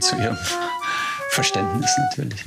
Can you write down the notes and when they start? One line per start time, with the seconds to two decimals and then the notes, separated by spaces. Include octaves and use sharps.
0.01 F#4
0.18 F5
0.32 F6
0.50 F4
0.67 B5
0.81 D6
1.20 C#5
1.37 G4
1.51 G4
1.83 F#5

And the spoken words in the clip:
zu Ihrem Verständnis natürlich.